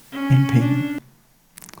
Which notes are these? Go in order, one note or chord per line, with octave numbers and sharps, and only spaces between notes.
C#4
D4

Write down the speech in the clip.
end penge.